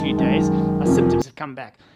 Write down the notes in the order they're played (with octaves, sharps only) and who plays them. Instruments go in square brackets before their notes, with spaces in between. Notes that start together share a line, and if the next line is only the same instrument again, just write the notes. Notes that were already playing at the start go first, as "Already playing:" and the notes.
Already playing: [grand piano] F#2 D#3 G#3 A5
F#2 D#3 G#3
F2 C3 F3 A#3 C#4